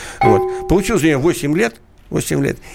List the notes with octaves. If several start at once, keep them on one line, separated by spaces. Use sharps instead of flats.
F#4 G5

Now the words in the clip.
Вот. Получилось у меня 8 лет, 8 лет.